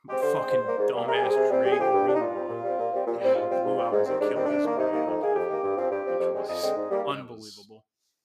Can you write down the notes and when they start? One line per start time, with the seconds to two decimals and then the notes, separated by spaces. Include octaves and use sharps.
0.08 G#3 C4 G4
0.22 D3 C5
0.36 G#3 C4
0.51 G#2
0.64 G3 A#3
0.78 G#2
0.93 G3 A#3
1.07 C3 A#4
1.14 G#4
1.22 G3 C4 G4
1.29 G#4
1.36 C3
1.50 G3 C4
1.64 G2 G4
1.72 G#4
1.78 D3 F3 G4
1.93 G2
2.07 D3 F3 D4
2.14 D#4
2.21 A#2 F4
2.35 G3 C4
2.49 A#2
2.64 G3 C4
2.79 A#2
2.93 G3 C4
3.06 A#2
3.21 G3 C4
3.35 G#2 F4
3.49 G3 C4
3.64 G#2
3.77 G3 C4
3.91 G#2
4.06 D#3 G3 C4
4.20 G#2 D4
4.35 D#3 G3 C4
4.44 C3 D4
4.64 D#3 A#3
4.77 C3 D#4
4.92 D#3 A#3
5.06 F2
5.21 D#3 A#3 G#4
5.34 F2 G4
5.49 D#3 A#3
5.63 G2
5.77 F3 C4
5.91 G2 G4
6.05 F3 C4
6.19 F2
6.33 D3 G#3 C4
6.48 F2 D#5
6.62 D3 G#3 C4
6.76 G#2
6.91 G3 A#3